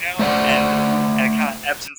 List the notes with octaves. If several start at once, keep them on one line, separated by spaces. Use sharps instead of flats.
A3 C5 D5 F#5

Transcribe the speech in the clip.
know, and and it kind of ebbs and